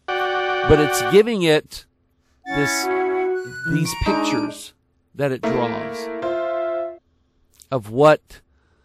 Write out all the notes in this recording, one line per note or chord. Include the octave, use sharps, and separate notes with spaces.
F#4 D5 F#5 G5
C#4 E4 F#5 A6
F#4
F#6
E3
A#5 C#6 D7
G#3 D4 D#4
A3 A#3 E4
F4 C5 E5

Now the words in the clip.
But it's giving it this, these pictures that it draws of what